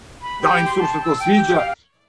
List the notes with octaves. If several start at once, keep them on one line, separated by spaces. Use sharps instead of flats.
B5
G4
C6
A5
E6
G5
G4
F5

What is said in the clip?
da li im se uopšte to sviđa,